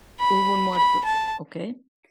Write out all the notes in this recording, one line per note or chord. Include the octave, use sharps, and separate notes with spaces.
B5
B5
A5